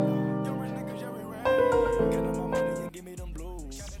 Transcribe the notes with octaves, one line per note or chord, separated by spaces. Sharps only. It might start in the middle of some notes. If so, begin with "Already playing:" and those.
Already playing: C3 D#3 G3 D5
C5
B4
A#4
A#4
E3 A3 C4
C5